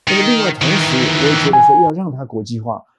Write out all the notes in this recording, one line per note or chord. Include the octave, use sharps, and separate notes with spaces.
D#3
D#3 E3
G#5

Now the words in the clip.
那么另外同时，我也觉得说要让它国际化，